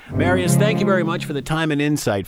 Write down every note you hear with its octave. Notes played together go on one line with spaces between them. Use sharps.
G1 F2 C3
C#3 F3 G#3